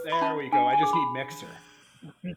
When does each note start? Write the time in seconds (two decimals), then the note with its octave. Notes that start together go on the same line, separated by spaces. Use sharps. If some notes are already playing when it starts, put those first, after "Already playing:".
Already playing: B4
0.12 B5
0.21 C#4 A5
0.52 D4 G#5
0.73 G#5
0.83 G#4
0.93 B5